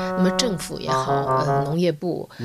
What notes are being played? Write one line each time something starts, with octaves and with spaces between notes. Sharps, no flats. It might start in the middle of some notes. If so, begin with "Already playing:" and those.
Already playing: F#3
C3
C#3
C3
C#3